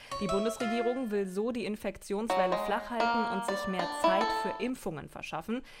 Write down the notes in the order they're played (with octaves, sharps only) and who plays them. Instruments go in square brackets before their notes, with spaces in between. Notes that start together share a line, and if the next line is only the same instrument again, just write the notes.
[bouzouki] C#5
E5
F4
[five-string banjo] F#3
G#3
A#3
D5
D4
E4
A4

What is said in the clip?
Die Bundesregierung will so die Infektionswelle flach halten und sich mehr Zeit für Impfungen verschaffen.